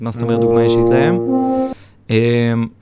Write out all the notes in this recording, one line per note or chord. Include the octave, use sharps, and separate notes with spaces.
A#2
C4